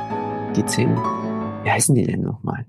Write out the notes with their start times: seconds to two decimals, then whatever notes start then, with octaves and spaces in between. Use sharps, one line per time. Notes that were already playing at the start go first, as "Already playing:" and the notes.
Already playing: A1 G#5
0.10 G#2 G#3 B3 A5
0.30 A1
0.48 G#2 G#3 B3
0.67 A1
0.85 A2 F#3 A3
0.96 B5
1.04 A1 C#6
1.22 A2 F#3 A3
1.41 G#1